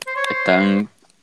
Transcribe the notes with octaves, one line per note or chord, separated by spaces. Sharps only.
C5
C#5
C5